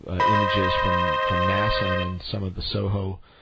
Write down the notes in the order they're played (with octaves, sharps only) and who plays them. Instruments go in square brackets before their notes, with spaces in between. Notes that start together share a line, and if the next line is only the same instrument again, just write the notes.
[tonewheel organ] C5 D#5 [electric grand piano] B5 [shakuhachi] C6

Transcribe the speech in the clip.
uh, images from from NASA and some of the Soho